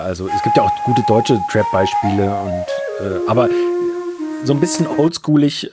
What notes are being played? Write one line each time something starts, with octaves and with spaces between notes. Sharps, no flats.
G#5
A#5
G#5
G#5
F5
F#5
F5
D#5
C#5
G#4
F4
F4
D#4